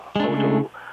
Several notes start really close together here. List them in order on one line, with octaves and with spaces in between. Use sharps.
G#3 D4 A3 C#3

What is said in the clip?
欧洲。